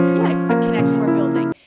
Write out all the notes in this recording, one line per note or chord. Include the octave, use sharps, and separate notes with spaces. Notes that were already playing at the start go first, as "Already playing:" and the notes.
Already playing: F3 C#4
F3
A#3
C#3
E4
E4